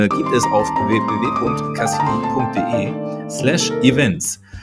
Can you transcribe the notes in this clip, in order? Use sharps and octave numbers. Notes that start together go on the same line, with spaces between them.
D#3 G3 C4 D6
C6
A#5
A5
A2 G3 C4 A#5
C6
D6
D#6
D6
D3 A3 D4 D#6
F5
G5
A5
A#5
A#2 A3 C4 C6
A5
G5
F5
D#3 A3 D4 D5
C3 D#3 G3 A#3
A4
A#4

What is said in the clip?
gibt es auf www.cassini.de slash events.